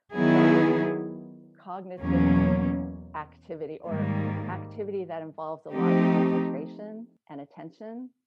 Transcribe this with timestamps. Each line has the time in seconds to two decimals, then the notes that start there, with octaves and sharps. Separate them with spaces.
0.15 D#3 F#3 B3 E4 G#4
2.00 E2 B2 F#3 A#3 C#4
3.86 G#2 D#3 G3 A#3
5.71 F3 A3 C4 D#4 G4